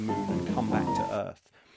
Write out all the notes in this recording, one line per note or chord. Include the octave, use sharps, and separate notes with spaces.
G1 A5
F2 C#3 F3
F1
F2 D3 F3
F#1 A#5
A5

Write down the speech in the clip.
moon and come back to Earth.